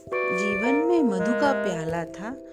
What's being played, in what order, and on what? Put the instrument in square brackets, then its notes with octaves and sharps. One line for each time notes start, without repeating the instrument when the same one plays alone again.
[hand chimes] F#4 B4 C#6 [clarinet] D5
[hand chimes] A#4 F5 A#5
[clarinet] G#3